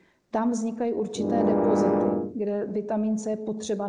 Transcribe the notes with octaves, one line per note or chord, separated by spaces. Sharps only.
E2 G2 A#2 G#3